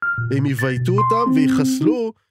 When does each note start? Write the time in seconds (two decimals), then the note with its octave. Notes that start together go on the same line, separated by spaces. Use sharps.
0.02 F6
0.18 A#2
0.59 A6
0.77 B2
0.98 C6
1.26 C4
1.81 D#4